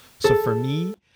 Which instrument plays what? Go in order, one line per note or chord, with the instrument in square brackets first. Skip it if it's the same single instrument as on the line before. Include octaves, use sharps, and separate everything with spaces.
[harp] A4